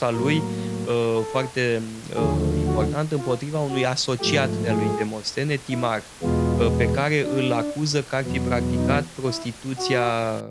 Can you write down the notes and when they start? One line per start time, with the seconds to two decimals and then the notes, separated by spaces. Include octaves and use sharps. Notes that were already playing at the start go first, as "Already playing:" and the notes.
0.14 A2 F#3 A#3 A#4
1.16 A4
2.17 D#2 D3 F3 A3 G#4
2.67 F#4
3.18 F4
3.70 F#4
4.19 G#2 F3 A3 G4
4.70 G#4
5.72 E4
6.22 E2 B2 G#3 B3 F4
7.24 D4
8.25 E2 B2 F#3 B3
8.76 D#4
9.27 E4
9.78 F#4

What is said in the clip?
al lui foarte important împotriva unui asociat de-a lui Demostene, Timar, pe care îl acuză că ar fi practicat prostituția